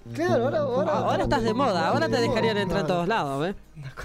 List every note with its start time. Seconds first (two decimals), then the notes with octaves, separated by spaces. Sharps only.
0.06 A#2
0.29 A#2
0.53 F#3
0.76 F#3
0.99 A#2
1.24 A#2
1.47 F#3 B5
1.71 F#3
1.94 A#2
2.18 A#2 B5
2.41 F#3 A#5